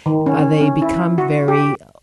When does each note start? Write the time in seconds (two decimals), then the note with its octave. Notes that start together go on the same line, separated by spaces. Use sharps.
0.06 D#3
0.26 C#4
0.40 C#4
0.61 C#4
0.82 E4
1.18 F#4
1.48 G4